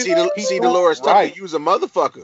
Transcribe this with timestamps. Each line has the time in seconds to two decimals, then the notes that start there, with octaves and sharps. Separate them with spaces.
0.09 E5
0.26 D5
0.43 C5
0.61 F#5